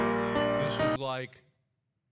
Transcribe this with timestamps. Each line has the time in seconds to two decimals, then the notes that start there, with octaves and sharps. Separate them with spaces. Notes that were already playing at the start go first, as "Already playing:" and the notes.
Already playing: A#1 A#2 G3 A#3
0.35 D4
0.79 D#4